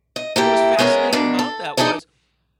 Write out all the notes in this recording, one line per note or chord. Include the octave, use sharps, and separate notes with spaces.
D#5
A#3 E4 G4 A4
G#3 B3 C#4 G#4 A#4
B2 A#3 D4
A4
D#4 E4 G#4 A4 D5